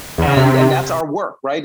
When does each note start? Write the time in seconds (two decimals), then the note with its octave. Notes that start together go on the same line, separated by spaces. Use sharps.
0.18 E2
0.27 C#3
0.37 C3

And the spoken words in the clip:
And, and that's our work, right?